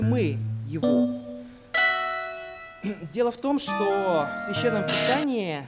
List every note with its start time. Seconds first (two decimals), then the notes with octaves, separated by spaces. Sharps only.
0.02 A2
0.83 B3 D5
1.74 F#4 E5
3.68 G3 E4 D5 A5 D#6
3.90 F5
4.21 A#3 C#4 D#5
4.56 D#3
4.88 B1 G#3 E5 F5